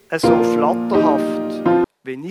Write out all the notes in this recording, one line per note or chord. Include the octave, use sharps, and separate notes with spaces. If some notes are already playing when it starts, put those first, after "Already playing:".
A#2 F3 F4 A#4
D#4 G4
F3 C4 F4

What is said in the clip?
so flatterhaft, wie